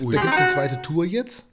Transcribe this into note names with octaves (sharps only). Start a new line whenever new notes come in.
G#3
G4
C4
D#4
F#4